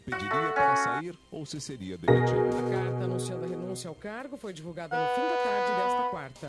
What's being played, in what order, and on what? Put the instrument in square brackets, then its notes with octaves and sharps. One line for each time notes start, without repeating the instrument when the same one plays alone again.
[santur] F#4
A3
C#4
[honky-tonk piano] B2 G#4 A#4 A#6
[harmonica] B4 F#5